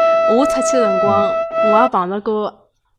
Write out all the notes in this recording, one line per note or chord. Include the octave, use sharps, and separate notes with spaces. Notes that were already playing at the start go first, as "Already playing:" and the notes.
Already playing: E5
E5
E5